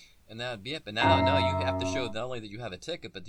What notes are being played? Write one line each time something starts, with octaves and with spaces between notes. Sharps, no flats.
F#2 E5 A#5 C7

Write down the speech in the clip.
and that would be it. But now, no, you have to show not only that you have a ticket, but